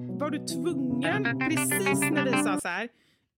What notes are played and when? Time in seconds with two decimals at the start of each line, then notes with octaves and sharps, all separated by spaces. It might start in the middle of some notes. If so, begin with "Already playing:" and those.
Already playing: B2
0.09 F#3
0.29 B3
0.50 E3
0.70 C#3
0.90 C#3
1.04 E3
1.11 C3 F3
1.25 A#3
1.31 C3
1.41 C4
1.51 C3
1.57 D4
1.71 G3 D4
1.86 C#4
1.92 C#3
2.02 D4
2.12 G3
2.17 D4
2.32 C4 D4